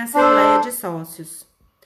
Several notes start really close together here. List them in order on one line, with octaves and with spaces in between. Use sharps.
D4 C5 A4